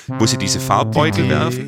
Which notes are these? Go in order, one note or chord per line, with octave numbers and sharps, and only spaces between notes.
C3
A2
A2
G2